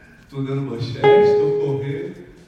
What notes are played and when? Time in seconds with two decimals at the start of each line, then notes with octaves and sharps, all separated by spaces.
1.04 G#4